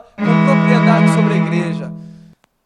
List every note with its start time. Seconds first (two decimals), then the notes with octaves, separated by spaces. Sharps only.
0.19 E3 G#3